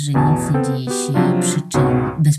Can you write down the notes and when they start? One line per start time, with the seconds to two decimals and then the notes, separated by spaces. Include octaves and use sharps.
0.14 A1 E2 B2 G#5 A5
0.54 B3 C4 A4 G5
0.87 B3 F#4 G4
1.14 C3 F3 F#3 D4 F4
1.74 C#2 G#2 B2 F#4 C#5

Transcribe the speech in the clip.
że nic nie dzieje się przyczyn, bez